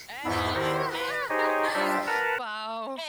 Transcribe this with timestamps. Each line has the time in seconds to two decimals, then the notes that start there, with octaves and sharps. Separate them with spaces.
0.25 E2 G#2 B3 E4
0.54 D#3 E4 F#4 G4 C5
0.92 B4
1.29 D#4 G4 G#4 C5 C#5 D#5
1.74 G3 D4 F4 G4 C5 E5
2.07 A#4 B4 F#5 A5 A#5